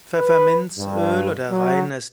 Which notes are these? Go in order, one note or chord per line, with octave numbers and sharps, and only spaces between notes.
B4
G2
F#3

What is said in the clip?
Pfefferminzöl oder reines